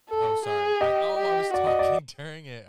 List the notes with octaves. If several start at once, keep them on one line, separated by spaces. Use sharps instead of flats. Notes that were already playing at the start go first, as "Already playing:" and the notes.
A4
G#4
G4 D#5
G4
F#4 D5
D#5
D5